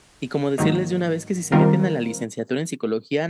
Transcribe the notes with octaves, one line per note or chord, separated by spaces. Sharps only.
G#2 D#3 F#3 A#3 D#4
D#3 G3 C4 F4 A#4